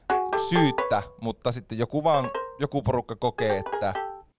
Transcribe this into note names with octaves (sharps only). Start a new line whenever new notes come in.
F#4 G#4
G4 A4
G4 A4
B4 C#5
C5
C#5
A#4 C5
G#4
G4 A4
B4
G#4 A#4
G4 A4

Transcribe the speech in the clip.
syyttä, mutta sitten joku vaan, joku porukka kokee, että